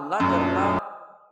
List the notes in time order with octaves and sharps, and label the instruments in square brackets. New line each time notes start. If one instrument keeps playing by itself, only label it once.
[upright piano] F#2 [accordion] A#2 F#3 A3 D4